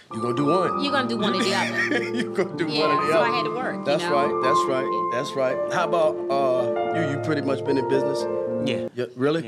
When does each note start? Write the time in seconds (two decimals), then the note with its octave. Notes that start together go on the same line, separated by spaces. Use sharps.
0.10 F3 D6
0.38 A3 D6
0.65 G3 D#6
0.87 A#2 D#6
1.19 G3 D6
1.46 A#2
1.72 F3
2.00 A3
2.27 G3
2.54 D3
2.80 F3 C6
2.99 D#6
3.08 A3
3.17 D6
3.35 D#3
3.61 G3
3.89 F3
4.06 C6
4.15 A3
4.25 D6
4.43 F3 C6
4.69 A3
4.96 F3
5.24 A3
5.50 F3 D5
5.77 A3
6.04 F3
6.31 A3
6.58 A3 D5
6.76 F5
6.85 A2
6.94 D#5
7.12 F3
7.39 A3
7.66 F3 A#4
7.93 A3 D5
8.20 A3 C5
8.47 A#2